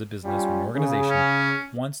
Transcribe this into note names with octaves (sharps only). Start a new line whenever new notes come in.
G3 C#4 F4
C#3
C#4